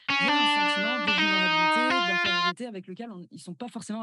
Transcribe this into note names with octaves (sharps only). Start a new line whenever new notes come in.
C#4
D4
D4
D#4
F4
F4